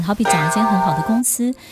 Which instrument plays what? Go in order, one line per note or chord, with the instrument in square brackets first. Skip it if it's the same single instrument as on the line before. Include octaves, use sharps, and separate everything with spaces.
[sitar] C3 A#4 [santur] G5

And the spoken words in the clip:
好比找一间很好的公司，